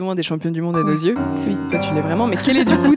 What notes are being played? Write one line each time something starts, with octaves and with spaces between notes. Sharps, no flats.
D6
F#2 D#3
G#1 G3 D7
F#2 F3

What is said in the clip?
ou moins des championnes du monde à nos yeux. Oui. Donc toi, tu l'es vraiment. Mais quelle est du coup